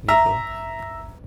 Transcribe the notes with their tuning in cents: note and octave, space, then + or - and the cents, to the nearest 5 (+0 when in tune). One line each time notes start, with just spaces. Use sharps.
E5 +0 A#5 +0